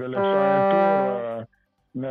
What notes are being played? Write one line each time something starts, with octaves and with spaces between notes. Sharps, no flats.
G3